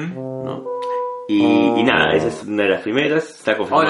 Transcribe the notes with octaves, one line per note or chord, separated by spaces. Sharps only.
C3
B4
A#2
D#2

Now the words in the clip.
¿no? Y, y nada, esa es una de las primeras, está confirmado.